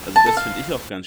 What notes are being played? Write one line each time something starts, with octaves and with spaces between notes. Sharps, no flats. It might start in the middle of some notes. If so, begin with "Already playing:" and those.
A5
A4
F5